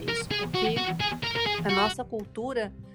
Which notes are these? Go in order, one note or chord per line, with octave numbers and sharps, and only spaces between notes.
A#4
G#4
F#4
F#4
G#4
A#4
A#4
G#4
F#4